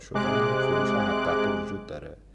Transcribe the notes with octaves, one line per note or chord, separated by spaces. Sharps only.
C3 G#3 D6 F#6